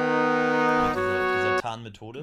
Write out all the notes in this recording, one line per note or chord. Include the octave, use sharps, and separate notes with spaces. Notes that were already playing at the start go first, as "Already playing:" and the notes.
Already playing: D#3 B3 D#4
F#3 B3 F#4 C#5